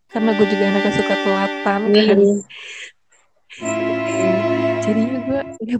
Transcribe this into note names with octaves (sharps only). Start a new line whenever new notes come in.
D4 G4
A2 C#4 E4 F4 E5